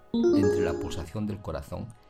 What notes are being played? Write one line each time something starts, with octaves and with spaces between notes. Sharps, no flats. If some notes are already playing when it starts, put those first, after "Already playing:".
A#3
F4
D4
G#4